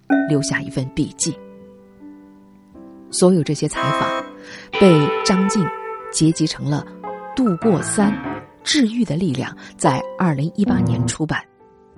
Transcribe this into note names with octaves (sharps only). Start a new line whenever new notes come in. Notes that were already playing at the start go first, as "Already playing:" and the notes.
C#4 E5
C4 E4 C5 D#5 C#6
G4 A4 B4
G#4 C5
E6
B1 B2
A2 E3 G6
D#2 C3
D2 G#2
C5 B5
E2 A#2 B3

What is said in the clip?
留下一份笔记。所有这些采访，被张静结集成了《度过三：治愈的力量》，在二零一八年出版。